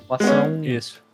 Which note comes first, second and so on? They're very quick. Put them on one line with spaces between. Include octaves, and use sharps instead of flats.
G#3 B3 C#4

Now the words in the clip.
Uma ação Isso.